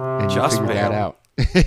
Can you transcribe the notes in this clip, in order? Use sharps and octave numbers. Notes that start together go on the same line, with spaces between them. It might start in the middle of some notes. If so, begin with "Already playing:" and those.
Already playing: C3
A#2
A#2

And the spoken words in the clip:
and Just you figured that out.